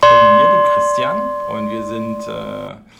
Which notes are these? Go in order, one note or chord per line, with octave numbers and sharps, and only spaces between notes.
D5 C6